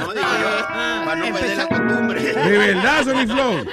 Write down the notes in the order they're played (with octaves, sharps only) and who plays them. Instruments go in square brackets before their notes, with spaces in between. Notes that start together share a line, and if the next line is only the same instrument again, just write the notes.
[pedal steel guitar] G5 C#6 D6 F6
E4
A#3 F#4 G#4 D#5 F#6
A4